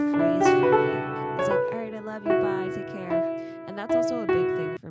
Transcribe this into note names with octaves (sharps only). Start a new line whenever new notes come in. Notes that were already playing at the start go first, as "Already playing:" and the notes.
Already playing: D4
D4
E4
G4
F#4
B4
A4
C#5
B4
E4
F#4
E4
E4
F#4